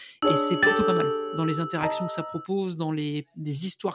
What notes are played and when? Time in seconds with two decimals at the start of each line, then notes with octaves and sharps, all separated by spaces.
0.22 D4 G#4 C#5 E6
0.63 G4 A4 A6
1.81 D#5 A5 A#5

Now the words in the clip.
Et c'est plutôt pas mal dans les interactions que ça propose, dans les, les histoires